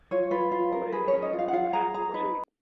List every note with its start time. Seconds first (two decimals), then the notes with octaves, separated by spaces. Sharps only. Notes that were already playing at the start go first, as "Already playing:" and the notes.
0.11 F4 C#5
0.31 F4 B4
0.52 F4
0.73 A#4
0.92 G#4 B4
1.08 C#5
1.13 C#4
1.22 D#5
1.33 F4
1.39 F5
1.48 F#5
1.53 F4 F5
1.73 G#4 A#5
1.94 G#4 A#5
2.14 D#4 B4